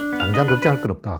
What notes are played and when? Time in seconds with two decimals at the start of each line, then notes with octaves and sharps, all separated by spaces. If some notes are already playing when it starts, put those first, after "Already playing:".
Already playing: D4
0.13 B3
0.20 F5
0.34 D4 D#5
0.48 B4
0.55 D4
0.62 B4